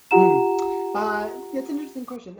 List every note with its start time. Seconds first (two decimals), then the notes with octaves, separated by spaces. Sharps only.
0.11 F4 G4 F#5 A#5 E7